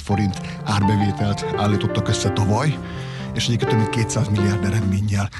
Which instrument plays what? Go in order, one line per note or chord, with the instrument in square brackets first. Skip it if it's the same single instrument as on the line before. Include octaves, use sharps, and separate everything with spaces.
[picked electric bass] D3 [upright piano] G5
[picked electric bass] F3
D3
[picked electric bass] D4 [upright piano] A5
[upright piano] G5
[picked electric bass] D3
[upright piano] F5
[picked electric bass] F3
[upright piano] A4
[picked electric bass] A2 [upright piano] G4
[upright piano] F4
[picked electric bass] F3
[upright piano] D4
[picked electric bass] A2
[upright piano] F4
[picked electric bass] C4 [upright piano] G4
[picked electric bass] A2
F3
C3
G3
C3
[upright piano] G4
[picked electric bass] D4 [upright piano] A4
[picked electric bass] C3
G3
[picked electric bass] F3 [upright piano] F4
[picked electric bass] A3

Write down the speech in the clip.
forint árbevételt állítottak össze tavaly, és egyébként több mint 200 milliárd eredménnyel